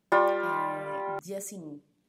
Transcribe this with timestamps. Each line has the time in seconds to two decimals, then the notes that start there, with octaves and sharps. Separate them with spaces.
0.12 G3 F4